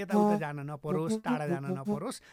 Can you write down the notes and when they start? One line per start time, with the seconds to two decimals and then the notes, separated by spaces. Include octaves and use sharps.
0.11 G#3
0.88 F#3
1.07 A3
1.27 B3
1.46 F3
1.66 F#3
1.85 G#3